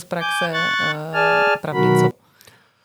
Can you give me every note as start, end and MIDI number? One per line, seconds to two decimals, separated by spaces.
0.20 0.45 80
0.20 0.45 86
0.20 0.45 91
0.53 0.91 85
0.53 0.91 90
0.53 0.91 93
1.14 1.54 68
1.14 1.54 74
1.14 1.54 80
1.14 1.54 81
1.14 1.54 89
1.73 2.06 47
1.73 2.06 51
1.73 2.06 54
1.73 2.06 66
1.73 2.06 70
1.73 2.06 83